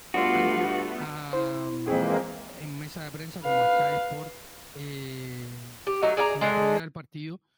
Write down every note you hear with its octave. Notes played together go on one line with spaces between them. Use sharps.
G2 A3 B3 F4 F#4 D5
E4 C5
F2 E3 G#3 A#3 G#4
B4 F5
G4
F#3 A3 D#4
G#4 D5 F5 A#5
D3 G#3